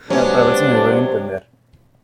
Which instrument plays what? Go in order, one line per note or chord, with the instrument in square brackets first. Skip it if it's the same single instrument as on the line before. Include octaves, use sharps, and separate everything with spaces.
[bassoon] C3 [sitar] F#3 C#4 [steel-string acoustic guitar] G#3 B3 [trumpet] D4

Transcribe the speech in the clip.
Mira, para ver si me doy a entender.